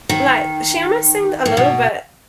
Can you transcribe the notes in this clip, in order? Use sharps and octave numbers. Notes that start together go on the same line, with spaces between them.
D#3
A2
B2